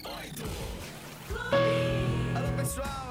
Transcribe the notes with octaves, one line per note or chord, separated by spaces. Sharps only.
B2 E3 C#5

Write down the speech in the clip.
8. Alô pessoal,